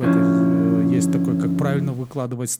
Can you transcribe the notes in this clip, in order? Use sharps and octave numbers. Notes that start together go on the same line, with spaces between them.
G2 D3 F3 C#4 E4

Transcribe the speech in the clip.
этой э, есть такой, как правильно выкладывать